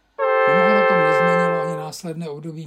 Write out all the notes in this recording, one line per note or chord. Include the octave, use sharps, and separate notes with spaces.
G4 A4 C5